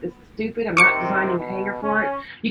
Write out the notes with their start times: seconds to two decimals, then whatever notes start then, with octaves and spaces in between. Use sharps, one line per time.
0.77 C3 D#3 C4 C#6 D6 C#7
1.38 B2
1.83 C#4